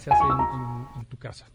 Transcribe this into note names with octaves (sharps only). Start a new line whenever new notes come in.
G#5
C#6
E6
A#5